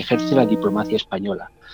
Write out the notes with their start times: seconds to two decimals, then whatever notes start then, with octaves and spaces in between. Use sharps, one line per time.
0.13 F3 D#4
0.36 B4